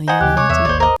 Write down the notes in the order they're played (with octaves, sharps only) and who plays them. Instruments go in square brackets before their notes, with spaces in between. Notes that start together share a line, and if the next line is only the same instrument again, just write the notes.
[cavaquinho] C5 F#5 [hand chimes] D#5 G#5 G#6 [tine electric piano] A#5 D#6
[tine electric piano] D2 C#3 [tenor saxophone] G4 [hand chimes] F#6
[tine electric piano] C3 [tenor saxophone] C#5 [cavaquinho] D6
[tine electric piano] E2 [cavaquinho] E5 [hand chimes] D6
[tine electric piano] G#1 D#2 [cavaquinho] C5 D5
[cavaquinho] A#4 D#5 [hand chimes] C5